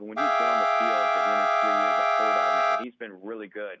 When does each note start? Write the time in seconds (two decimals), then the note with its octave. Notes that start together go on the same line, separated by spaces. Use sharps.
0.17 G#4 E5 F5 G5 D6